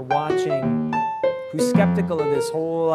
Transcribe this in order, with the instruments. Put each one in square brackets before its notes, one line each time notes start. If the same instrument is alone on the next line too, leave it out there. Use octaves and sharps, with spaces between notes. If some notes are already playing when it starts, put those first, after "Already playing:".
[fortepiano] G5
F#4
E5
D#2
A5
C5
B3
F2
A4
A#4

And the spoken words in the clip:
watching who's skeptical of this whole